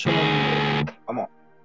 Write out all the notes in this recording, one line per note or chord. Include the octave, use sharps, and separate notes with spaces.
D2 G#4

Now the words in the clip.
somos, eh, vamos,